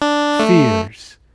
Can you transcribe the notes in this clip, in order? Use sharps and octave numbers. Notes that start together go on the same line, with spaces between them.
D4
A3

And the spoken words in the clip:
fears,